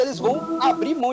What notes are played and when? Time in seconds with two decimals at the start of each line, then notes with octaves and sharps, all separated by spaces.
0.13 E3
0.20 B3
0.27 G#3
0.34 E4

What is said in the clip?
eles vão abrir mão